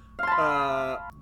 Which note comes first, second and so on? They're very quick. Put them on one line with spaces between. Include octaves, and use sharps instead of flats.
F5 C6 A5 B5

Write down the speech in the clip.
"Uh,